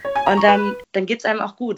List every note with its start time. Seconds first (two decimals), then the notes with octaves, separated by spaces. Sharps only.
0.05 C#5
0.15 G#5
0.26 A#5
0.37 C#6
0.48 B4